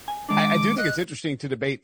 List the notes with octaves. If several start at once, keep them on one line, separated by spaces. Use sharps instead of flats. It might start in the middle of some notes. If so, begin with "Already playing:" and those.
G#5
D#3 G#3 D4 D6
D#5 F#6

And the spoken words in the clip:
I, I do think it's interesting to debate.